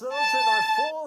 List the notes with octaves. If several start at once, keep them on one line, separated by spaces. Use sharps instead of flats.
A5